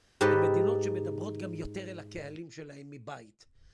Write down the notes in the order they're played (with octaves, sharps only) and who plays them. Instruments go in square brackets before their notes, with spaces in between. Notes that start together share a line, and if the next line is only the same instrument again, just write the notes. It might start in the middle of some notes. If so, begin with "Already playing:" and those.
[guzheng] G#2 G4 A4 B4 D#5